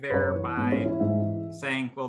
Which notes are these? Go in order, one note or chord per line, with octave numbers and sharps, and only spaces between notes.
B4
F#2 C#5
E3
G#2 B3
C#4
E3
E4
G#2 E5
E3